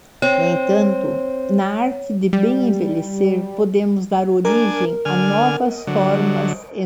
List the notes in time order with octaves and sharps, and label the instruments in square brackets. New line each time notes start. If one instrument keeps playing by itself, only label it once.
[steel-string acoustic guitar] C4 [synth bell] C#5
[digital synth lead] G3
[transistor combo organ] D4 G#5 [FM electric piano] A#4
[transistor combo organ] D3 G#5 F6
D3 F#3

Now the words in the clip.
No entanto, na arte de bem envelhecer, podemos dar origem a novas formas e